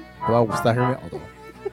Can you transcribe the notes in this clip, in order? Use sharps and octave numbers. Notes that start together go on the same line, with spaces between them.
G#3 B3 E4 B5
G#3 D4 F4
G#3 B3 E4 B5